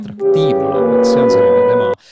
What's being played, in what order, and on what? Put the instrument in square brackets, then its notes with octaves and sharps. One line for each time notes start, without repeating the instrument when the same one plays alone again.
[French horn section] C#3 E3 G3 G4
A#2 A#3 C#4 B4
B2 F#3 A#3